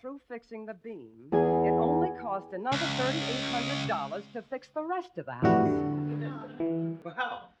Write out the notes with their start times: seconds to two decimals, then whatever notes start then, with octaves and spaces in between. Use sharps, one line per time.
1.32 E2 G#4 G#5
2.72 C#2
5.42 F2 A2 E3 G3 F#4
5.66 D3
6.60 E3